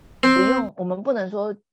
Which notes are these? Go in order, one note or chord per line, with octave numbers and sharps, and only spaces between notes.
C4